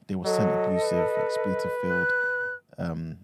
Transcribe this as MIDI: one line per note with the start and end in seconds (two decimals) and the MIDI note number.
0.24 0.73 54
0.24 1.73 69
0.24 1.73 75
0.82 2.56 71
1.88 2.55 90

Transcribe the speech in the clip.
they were sent abusive, expletive-filled um,